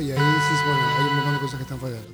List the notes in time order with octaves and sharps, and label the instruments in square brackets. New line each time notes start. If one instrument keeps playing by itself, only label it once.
[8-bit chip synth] D3 F#6 [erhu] B5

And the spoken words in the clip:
Y ahí decís, bueno, hay un montón de cosas que están fallando.